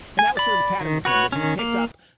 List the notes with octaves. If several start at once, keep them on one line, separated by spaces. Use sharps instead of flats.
G#5
D5 B5
D#3
F#4 B4 C#5
D#3 C#4
A#3